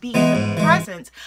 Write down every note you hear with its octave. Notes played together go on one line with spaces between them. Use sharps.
E3 G#3 B3 D#4
G#2
E3 G#3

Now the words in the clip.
being in the presence